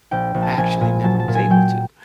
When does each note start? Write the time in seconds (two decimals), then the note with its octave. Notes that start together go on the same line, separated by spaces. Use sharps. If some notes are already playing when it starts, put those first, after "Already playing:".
0.11 A#1 G5
0.34 A#1
0.42 A5
0.57 A#1 G#5
0.81 A#2 G#5
1.04 F#3 A5
1.20 A5
1.28 A#2
1.35 G#5
1.50 F#3 G5